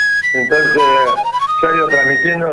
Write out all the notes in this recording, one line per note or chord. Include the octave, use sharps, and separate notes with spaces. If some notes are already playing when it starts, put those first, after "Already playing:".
Already playing: G#6
B6
G#6
B5
C#6
G#5
A#5
B5
C#6
D#6
A#6